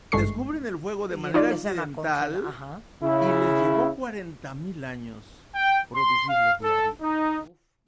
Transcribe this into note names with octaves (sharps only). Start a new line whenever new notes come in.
G#1 G2 G#3 A3 C#6 C7
D#4 F4 D5
C#3 E4
G5
C6
F5
A4
D#4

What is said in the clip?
Descubren el fuego de Y manera accidental ajá. y les llevó 40 mil años producirlo diario.